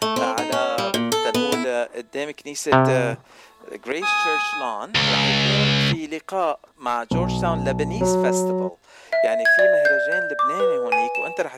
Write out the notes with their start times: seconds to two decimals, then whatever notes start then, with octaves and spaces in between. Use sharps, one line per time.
0.02 A3
0.16 C4
0.38 D#4
0.52 C#4
0.78 G3
0.94 A#2
1.12 A4
1.34 B3
1.52 E4
2.72 C3
4.01 G#5 D#6
4.95 C#2
7.11 B1
8.01 F#3
9.13 E5
9.45 G#6
9.59 D5
9.85 G6
10.12 G6
10.39 D6
10.60 B4
10.92 G#5
11.15 E7